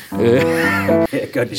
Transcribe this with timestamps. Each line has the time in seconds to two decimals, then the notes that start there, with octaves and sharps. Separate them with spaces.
0.12 G2
0.37 E3 B3
0.63 G2
0.89 E3 A3 E4 B4